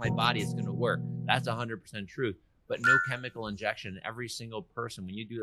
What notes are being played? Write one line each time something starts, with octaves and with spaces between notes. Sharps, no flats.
B2 E3 F#3 A#3
F6 F#6 A6